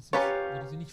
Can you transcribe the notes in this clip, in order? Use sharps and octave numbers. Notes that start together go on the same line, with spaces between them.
C#4 F4 G4 A#4 B4 C#5